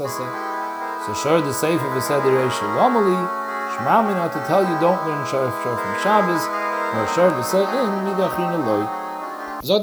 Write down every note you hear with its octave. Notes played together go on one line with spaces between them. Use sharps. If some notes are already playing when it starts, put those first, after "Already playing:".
G#3 B3 E4 F#4 G#4
G4 A4
G4 A4
A#4 C5
A4 B4
A#4 C5
A4 B4
G#4 A#4
G#4 A#4
A3 C#4 F#4
F#4 G#4
F#4
G4
F#4 G#4
G4 A4
G#3 B3 E4
A#4 C5
A4
G#4 A#4
A4 B4
D#5 F5
A#4 C5
F#3 A3 C4 D#4
A4 B4
F#4 G#4
G4
F#4
G4
G4
G4
A4
F#4 G#4
F#4 G#4
A3 D4 F4 F#4 G#4
G4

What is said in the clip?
aseh. So shor the sefer v'seder reish lomali shmamina to tell you don't learn shor, shor from Shabbos nor shor v'seh in midachin eloi. Zot